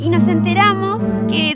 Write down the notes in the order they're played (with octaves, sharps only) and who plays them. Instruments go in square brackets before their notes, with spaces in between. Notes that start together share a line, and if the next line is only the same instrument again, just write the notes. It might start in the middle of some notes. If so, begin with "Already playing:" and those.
Already playing: [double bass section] A2
G#3 A#3
G3 A3